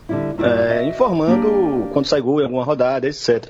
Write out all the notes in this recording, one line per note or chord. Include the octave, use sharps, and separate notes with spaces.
D3 G3 E4
G2 E4 F#4 D5
F#4 D#5 E5
A#3 D4 G4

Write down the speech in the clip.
é, informando quando sai gol em alguma rodada, etc.